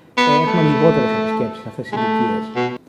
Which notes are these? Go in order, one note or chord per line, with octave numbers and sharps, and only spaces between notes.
B3
A3
G#3
A3
B2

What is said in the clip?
έχουμε λιγότερες επισκέψεις σε αυτές τις ηλικίες.